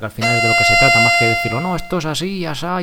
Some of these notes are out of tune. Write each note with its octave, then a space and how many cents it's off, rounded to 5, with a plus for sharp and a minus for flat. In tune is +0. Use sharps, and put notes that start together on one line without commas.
F5 -20